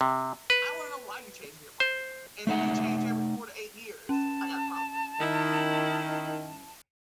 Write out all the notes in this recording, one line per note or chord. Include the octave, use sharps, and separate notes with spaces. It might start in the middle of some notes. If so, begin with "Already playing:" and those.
C3
B4
C5
A3 D#4 F#5
C#4 A5
D#3 E4